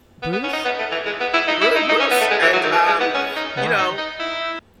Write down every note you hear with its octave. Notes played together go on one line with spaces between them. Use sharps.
B3
B3
C#4
D#4
B3
A3
E3
G#3
B3
E4
D#4
E4
D#4
D#4
C#4
B3
A3
G#3
E3
F#3
D#3
E3
G#3
B3
C#4
D#4
B3
D#4
D#4
E4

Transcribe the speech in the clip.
Bruce? Bruce, Bruce, and um, you know,